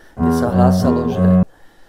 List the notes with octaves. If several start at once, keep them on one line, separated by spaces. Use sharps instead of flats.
E2
F#2
E2
F#2